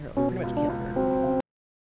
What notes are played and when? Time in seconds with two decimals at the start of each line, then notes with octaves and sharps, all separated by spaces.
0.17 B2 C#4
0.44 C#2
0.57 D4
0.70 C#2
0.96 F#3 C4
1.23 C#3